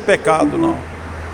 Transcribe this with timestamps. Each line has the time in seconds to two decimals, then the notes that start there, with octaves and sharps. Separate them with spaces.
0.08 G#4
0.25 A4
0.40 D4
0.56 E4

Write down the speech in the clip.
pecado, não.